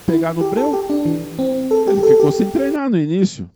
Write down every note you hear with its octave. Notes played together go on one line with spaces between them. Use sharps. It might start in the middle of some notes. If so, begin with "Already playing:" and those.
E4
G4
A4
G4
D4
E3
C4
A4
G4
A4
G4